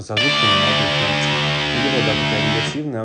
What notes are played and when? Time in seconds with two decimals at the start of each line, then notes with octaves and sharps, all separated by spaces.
0.17 D2 D5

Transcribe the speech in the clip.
за зубками, надо их найти. Или вот, да, такая реверсивная,